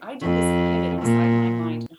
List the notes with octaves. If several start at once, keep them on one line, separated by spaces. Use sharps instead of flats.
F2
A#2